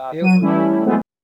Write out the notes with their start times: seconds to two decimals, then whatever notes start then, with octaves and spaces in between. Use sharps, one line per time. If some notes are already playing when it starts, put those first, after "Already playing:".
0.21 F#3 D#7
0.42 E3 G3 A3 C#4 E4
0.85 E3 F#3 G#3 A3 B3 C4